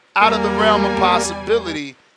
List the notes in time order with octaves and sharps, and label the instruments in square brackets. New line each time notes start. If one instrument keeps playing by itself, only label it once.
[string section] E2 G3 G#5 [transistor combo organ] A#3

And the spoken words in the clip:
out of the realm of possibility